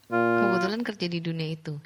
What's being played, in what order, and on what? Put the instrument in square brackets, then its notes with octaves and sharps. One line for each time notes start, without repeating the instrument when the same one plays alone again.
[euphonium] A#2 [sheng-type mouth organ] F4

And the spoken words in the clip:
kebetulan kerja di dunia itu.